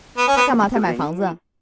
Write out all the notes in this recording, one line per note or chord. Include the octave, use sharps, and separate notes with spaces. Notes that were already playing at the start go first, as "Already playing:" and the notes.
B3
C#4
B3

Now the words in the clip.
他干嘛？他买房子？